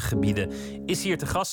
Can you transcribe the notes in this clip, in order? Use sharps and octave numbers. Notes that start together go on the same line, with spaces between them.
C#2 C#3 G#3 C#4